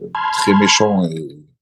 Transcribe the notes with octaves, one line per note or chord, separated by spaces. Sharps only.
A5 B5 C6 F6 G#6